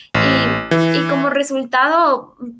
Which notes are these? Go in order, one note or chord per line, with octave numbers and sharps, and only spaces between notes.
A1
E3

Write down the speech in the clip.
y, y como resultado